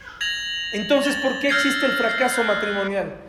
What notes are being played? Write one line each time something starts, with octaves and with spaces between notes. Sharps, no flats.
G#6 A#6 F7 F#7
A6 E7 G7
E6 F6 G6 G#6 A#6 C7
A#6 C7
F#6 G6 C7